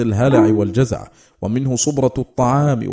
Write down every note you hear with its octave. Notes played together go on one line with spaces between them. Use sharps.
D4 E4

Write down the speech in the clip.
الهلع والجزع ومنه صبرة الطعام